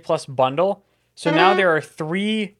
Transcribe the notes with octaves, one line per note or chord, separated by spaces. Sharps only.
D4
D#4
F#4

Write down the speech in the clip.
Plus bundle. So now there are three,